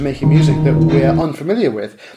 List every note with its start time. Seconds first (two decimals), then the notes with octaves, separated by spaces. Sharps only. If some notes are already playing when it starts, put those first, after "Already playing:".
0.23 D#3
0.50 D#3
0.77 E2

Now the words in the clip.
making music that we're unfamiliar with.